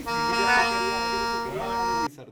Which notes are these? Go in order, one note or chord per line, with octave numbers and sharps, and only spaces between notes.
A#3
A#3
B3
A#3
A#3